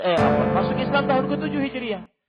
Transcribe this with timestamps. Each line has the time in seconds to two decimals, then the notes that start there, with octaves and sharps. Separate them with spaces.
0.17 C#2 G2 D3 F3 A3 D5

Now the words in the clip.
eh apa? Masuk Islam tahun ke-7 Hijriah.